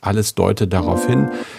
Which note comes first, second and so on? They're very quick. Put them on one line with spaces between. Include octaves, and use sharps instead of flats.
D4 A#3 F4 C5 B3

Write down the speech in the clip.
Alles deutet darauf hin.